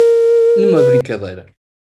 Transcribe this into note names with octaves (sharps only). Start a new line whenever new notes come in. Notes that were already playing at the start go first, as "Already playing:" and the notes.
Already playing: A#4
B4